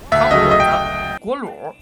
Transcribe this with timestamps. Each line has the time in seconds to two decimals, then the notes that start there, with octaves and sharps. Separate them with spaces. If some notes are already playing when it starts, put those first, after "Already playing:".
0.12 D2 E5
0.31 C#3 F#3 A3 D#5
0.51 D#5
0.60 G5